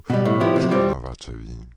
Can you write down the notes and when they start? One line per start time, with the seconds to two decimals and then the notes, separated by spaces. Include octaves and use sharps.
0.10 B2 G3
0.25 A2
0.40 F3 B3 E4 G4
0.56 C3
0.71 G3 C4 F4